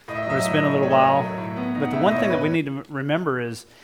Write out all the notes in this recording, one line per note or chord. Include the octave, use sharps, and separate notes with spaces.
A2 D#5
E5
D#5
F#3 E5
D#5
A2 E5
D#5
A2
A3 C#5
D#5
F#3 C#5
A3
A2
B3
D#4
F#5
A2 E5
D#5
A2
C#5
A2 B4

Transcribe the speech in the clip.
but it's been a little while. But the one thing that we need to remember is